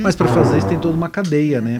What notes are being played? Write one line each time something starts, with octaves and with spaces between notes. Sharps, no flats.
B2
A#2
G2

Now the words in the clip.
Mas para fazer isso tem toda uma cadeia, né?